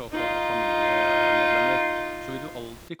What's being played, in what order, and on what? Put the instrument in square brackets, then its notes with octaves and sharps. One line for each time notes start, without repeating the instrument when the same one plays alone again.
[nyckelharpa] D#4 F4